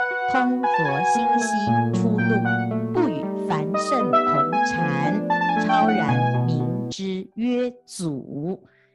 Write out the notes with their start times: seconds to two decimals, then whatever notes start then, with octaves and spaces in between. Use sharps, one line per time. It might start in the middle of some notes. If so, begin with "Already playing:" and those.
Already playing: B4 F#5
0.11 F#4
0.37 F#4
0.63 B4 G#5
0.74 A5
0.85 F#4 G#5
1.15 A#3
1.41 A3
1.67 A#2
1.93 F#3
2.18 A#2 G5
2.44 A#2 F#5
2.71 A3
2.97 D#4
3.23 G3
3.48 G3
3.74 G3 D#5
4.01 B3
4.13 E5
4.27 B3
4.52 A3 G#5
4.78 F3
5.04 D4
5.30 D4 A5
5.41 A5
5.49 G#5
5.56 A3
5.69 G5
5.82 A2
5.88 F#5
6.09 B2 G#5
6.34 B2
6.60 B2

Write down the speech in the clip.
通佛心悉出度，不与凡圣同禅，超然明之曰祖。